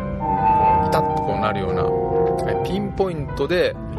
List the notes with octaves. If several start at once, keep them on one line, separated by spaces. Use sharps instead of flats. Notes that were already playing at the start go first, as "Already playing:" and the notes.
F#2 D#3 D#4 A#4 G5 A5
F3 C4 F4 F#4 A#4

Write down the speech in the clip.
こう痛っとこうなるようなピンポイントで